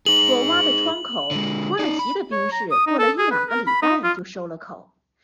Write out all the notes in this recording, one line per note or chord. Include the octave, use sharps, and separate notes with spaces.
D#4 G#4 F#7
D3 G#3
D#4 D5
B5
C#5
A#5
D#6
D#4
A4
G#4
B4
A#4
B5
D#4
F4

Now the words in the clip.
所挖的窗口，土耳其的兵士过了一两个礼拜就收了口，